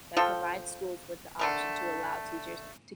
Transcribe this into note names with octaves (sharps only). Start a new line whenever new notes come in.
F3 F4 A4 G5
D3 A3 A#4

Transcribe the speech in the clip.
that provides schools with the option to allow teachers to